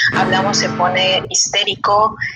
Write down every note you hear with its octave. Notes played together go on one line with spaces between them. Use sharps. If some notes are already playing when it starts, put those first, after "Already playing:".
A2 C3 D#3 A3